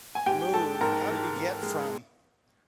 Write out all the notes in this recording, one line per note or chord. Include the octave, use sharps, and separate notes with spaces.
G#5
G#2 G4 G5
G#3 A4 A5
G#2 A#4 A#5
E3
G#2
G#3